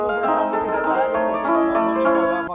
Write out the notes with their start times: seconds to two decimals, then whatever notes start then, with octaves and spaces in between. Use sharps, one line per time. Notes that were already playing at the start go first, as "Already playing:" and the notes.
Already playing: G#3
0.09 F5
0.23 C4 D#4 E5
0.38 D#5
0.53 G#3 A4
0.68 A4
0.74 A#4
0.84 C4 D#4
0.94 C5
1.14 A3 C#5
1.34 D5
1.44 C#4 E4
1.55 D#5
1.75 A3 D5
1.95 C5
2.05 C#4 E4
2.15 C#5